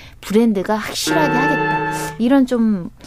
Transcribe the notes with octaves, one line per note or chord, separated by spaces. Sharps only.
D#3 F#3 A4 A5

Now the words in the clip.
브랜드가 확실하게 하겠다. 이런 좀